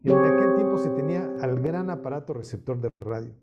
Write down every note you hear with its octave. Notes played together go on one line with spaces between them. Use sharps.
F#3 C4 G4 G#4 C#5